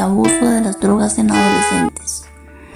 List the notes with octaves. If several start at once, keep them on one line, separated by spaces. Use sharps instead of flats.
E4 D5
G#4 B4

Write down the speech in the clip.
abuso de las drogas en adolescentes.